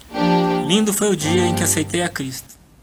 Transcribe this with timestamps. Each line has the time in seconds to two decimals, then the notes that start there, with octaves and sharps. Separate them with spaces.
0.13 F3 A#3 D4 G4
1.20 G2 F3 A#3 D4 G4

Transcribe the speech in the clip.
Lindo foi o dia em que aceitei a Cristo.